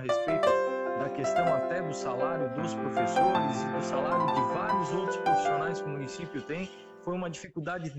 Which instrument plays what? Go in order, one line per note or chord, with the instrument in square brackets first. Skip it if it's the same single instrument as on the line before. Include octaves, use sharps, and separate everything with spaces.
[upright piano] F4 [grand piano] D5
[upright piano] G3 [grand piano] E5
[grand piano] D5
[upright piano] G3 [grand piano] C5
[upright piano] C4
F4
G3
[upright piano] G3 [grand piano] E5
[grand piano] F5
[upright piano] C4 [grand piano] E5
[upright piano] F4
G3
G3
C4
C4
A2
G4
[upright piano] F3 [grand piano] F5
[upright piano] C4 [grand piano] G5
[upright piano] A2 [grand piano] A5
[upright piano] G4
F3
C4
[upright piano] A2 [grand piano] C6
[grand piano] B5
[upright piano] G4 [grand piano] A5
[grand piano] B5
[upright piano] F3
[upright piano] G4 [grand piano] B5
[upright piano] G3
B4
[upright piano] D4 [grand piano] G5
[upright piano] G4 [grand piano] F5
[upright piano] G3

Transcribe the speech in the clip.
respeito da questão até do salário dos professores e do salário de vários outros profissionais que o município tem. Foi uma dificuldade